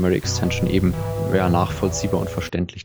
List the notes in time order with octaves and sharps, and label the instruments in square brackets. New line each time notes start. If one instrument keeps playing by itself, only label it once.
[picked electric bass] F#2 C4 [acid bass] B2
[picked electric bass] G1 C2
[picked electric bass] G#2 D#3 [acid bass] E3
[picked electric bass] G#2 D3 D#3
[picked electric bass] A1 [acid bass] E2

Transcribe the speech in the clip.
Murray Extension eben ja, nachvollziehbar und verständlich.